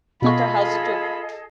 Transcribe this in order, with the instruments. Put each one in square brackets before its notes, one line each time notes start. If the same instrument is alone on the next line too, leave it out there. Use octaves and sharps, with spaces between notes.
[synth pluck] B2 B3 C#6 [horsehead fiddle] F4 B5 [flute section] G#4 A4 D#5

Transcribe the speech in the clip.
Dr. House Turco,